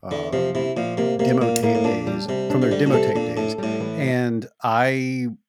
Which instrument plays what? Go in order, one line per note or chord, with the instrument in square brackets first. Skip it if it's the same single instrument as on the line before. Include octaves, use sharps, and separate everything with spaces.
[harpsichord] D3 [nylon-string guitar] E4
[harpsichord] C3 [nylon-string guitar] F3
[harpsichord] C3 [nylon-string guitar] E4
[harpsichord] A#2 [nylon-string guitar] F3
[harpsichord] C3 [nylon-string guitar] A#3
[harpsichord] C3 [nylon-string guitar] A#3
[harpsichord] A#2 [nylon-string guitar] A#3
[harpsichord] A2 [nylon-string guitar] A#3
[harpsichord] A2
[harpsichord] A#2 [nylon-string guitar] D4
[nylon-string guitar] G3
[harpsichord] C3 [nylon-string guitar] G3
[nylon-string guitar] D4
[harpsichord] C3
[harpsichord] D3 [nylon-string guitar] G3
[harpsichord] A#2
[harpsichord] C3 [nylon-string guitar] A4
[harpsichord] A#2 [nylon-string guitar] D4
[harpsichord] A2 [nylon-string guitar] A4
[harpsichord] A2 [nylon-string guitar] G3
[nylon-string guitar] E3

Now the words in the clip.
um, demo tape days, from their demo tape days. And I